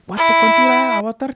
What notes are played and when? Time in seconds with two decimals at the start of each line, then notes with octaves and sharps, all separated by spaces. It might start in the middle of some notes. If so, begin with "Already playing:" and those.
0.17 E4